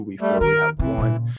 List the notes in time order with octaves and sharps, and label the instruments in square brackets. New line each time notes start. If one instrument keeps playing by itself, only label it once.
[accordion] G3 A3
[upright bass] D#3 [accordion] A#4
[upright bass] C3 [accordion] E3
[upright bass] A#2 C#3